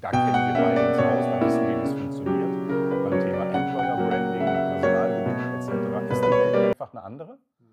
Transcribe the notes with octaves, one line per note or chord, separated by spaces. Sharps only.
B2 G5
F#5
A#3 C#4 E5
D5
B2 C#5
A#3 C#4 E4
C#3
F#3 C#4 G4
C#3 A#4
B4
F#3 C#4 C#5
D5
C#3 F#5
F#5
G5
F#3 A#3
F#5
C#3 E5
F#5
E5
F#3 A#3 C#5
B2
G3 A#3
B2 B4
B4
C#5
G3 A#3 D5